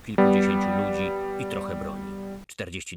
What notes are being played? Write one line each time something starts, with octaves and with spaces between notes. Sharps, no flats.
G3 B3